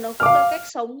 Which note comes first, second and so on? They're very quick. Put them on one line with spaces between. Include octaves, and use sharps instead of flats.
F6 D6 F5